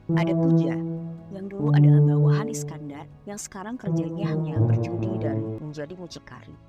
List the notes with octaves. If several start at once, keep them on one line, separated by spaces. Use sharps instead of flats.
E3
D3
E3
D#3
A2
A#2
A2